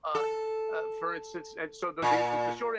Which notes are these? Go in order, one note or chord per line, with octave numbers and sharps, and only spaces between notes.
A4
A#2